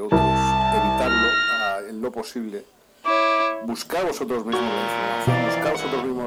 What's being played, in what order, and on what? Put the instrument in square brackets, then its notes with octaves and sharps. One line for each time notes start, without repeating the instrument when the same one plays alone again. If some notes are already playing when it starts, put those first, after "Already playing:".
[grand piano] C2 [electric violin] A5
[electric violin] F6 A#6
[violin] E4 C#5 [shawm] D6
[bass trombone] A#2 [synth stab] F#4 [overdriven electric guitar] A#4 C#5
[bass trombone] F2 [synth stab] B2 [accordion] E3 D5 F5
[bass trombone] G1 [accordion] D#3 [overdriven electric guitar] E4 F#5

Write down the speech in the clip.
otros, evitarlo en lo posible, buscar vosotros mismos la información, buscar vosotros mismos